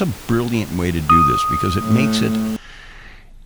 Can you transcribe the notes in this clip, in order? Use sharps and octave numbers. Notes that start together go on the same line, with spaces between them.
D#6
A2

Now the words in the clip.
a brilliant way to do this because it makes it